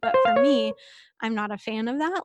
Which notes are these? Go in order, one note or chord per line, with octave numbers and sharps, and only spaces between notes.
F5
C5
F5
C#5